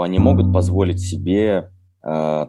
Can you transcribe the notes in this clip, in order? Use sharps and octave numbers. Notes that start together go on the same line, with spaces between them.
F#2 B3 D4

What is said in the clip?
они могут позволить себе э,